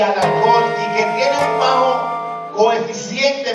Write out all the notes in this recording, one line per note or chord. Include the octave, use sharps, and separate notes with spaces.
D#3 E3 G#3 A#4 F5 A#5
E3 A4 D#5 D6